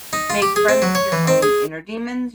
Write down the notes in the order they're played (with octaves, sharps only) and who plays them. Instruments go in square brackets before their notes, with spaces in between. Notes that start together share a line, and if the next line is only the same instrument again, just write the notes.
[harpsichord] D#4
F4
G4
G#4
C4
F#3
C#5
E3
C4
G#4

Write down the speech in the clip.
make friends with your own inner demons.